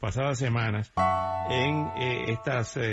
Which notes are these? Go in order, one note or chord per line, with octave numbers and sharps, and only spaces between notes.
F#2 E5 F#5 A5 C#6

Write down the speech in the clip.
pasadas semanas en eh, estas